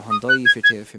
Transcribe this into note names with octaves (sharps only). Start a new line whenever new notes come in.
D#6
F#6
G#6
G#6